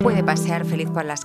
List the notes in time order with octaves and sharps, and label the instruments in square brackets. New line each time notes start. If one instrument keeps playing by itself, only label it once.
[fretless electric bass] E3 G3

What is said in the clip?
puede pasear feliz por las